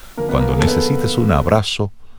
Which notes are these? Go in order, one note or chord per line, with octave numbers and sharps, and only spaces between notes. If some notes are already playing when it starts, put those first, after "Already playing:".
D2 D3 F3 A#3 A#4
B3 B4
A#3 A#4
G#4
A4
B3 B4